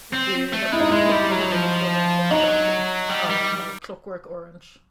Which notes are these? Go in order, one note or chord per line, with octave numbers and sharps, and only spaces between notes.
C4
A3
G#3 E4
D#4
G#3 E4
G3
F#3
F3
F#3 D#4
G3
G3